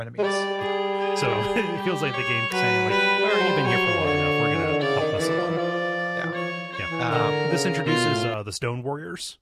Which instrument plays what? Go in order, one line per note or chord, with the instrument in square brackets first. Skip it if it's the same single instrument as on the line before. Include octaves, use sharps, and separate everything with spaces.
[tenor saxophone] G#3
[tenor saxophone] G3 [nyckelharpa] D5
[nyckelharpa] G#4
G#4
G4
C#5
[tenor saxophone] F#3 [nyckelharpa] B4
[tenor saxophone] G3 [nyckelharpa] B4
[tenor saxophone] G3
[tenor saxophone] G#3 [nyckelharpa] C5
[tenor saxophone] F#3
G3
[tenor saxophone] F#3 [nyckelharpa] C#5
[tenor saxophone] F3
D#3
[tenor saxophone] D3 [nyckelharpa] C#5
[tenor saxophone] E3
D#3
D3
[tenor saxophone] C#3 [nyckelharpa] D5
[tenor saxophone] D#3
D#3
[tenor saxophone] E3 [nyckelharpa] D5
[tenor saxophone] F3
E3
[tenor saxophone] F3 [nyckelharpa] D5
[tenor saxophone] E3
[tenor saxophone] F3 [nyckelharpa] C#5
[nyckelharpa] C#5
[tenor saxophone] E3
[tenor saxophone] D3 [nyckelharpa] A#4
[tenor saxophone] C#3
[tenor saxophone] B2 [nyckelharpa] F4
[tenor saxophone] A2